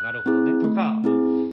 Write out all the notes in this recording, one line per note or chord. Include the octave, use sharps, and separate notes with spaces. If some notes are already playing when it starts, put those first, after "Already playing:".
Already playing: F#6
C4 E4 G#4
A3
C4 E4 G#4